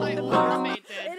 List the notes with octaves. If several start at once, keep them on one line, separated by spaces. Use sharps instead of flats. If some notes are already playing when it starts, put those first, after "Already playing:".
Already playing: B2 G3 D#4
F#3 C4 D#4